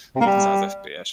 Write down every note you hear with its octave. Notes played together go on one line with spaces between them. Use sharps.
C3
A#3
G3